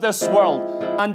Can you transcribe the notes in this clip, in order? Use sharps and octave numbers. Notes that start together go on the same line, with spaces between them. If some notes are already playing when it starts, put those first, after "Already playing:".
F3 G#3 C4 E4
F3 G#3 C4 E4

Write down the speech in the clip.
this world. And